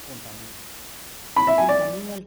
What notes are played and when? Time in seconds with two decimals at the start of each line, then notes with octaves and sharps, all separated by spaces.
1.36 B5
1.47 E5
1.58 G#5
1.69 D5